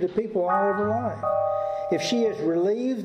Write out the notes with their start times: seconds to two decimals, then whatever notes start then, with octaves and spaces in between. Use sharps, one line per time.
0.48 G#5 A5 C#6 D#6 F#6 A#6
0.83 G#2
1.23 D5 D#5 F#5 G5 C#6 D#6